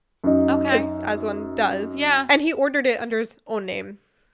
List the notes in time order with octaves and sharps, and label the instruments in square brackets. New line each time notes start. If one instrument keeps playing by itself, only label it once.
[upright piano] F#2 D#4